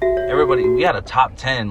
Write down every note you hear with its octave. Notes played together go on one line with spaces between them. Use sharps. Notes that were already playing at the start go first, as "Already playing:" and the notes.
F#4 E5
C#5
F#4
F#4
F#4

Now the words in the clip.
everybody. We had a top ten.